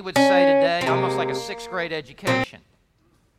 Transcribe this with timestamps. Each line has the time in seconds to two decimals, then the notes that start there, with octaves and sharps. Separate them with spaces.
0.16 C#4
0.81 C4
0.86 C3 F3 G#3 A#3
2.27 A#2 F3 C4